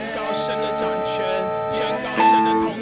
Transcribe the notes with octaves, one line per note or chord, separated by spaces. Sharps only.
A4 D#5 G5
A2 A5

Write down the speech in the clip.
告神的掌权，宣告神的同